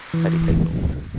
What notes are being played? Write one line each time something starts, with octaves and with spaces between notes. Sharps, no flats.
E3